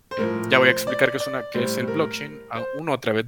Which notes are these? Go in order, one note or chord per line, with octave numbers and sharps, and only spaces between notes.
C5
A2 F3 A#4
C5
D5
D5
A2 G3 C5
A#4
C5